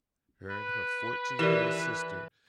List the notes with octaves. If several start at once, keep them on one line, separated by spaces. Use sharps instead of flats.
B4
E3 G4 A#4 D5